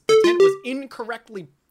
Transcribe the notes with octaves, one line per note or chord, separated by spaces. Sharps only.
A4
F4
G4